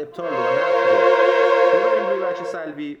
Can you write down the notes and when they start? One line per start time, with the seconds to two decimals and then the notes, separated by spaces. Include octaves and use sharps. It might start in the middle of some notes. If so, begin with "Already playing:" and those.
0.23 F4 A#4 C5 C#5